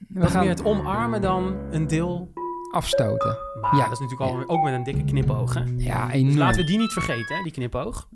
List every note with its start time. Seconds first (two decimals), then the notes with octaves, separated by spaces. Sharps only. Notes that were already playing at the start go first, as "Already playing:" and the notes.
0.23 F2 F3 A3 C#4
0.59 D2
0.93 A#2
1.23 C#2 E3
2.37 F4
2.93 C#5
3.21 D#6
3.64 B5
4.29 F4
4.54 G5
4.93 C#2
5.22 B2
6.46 A6
6.58 G7
6.79 E6
6.96 C#6
7.10 G#6
7.29 B5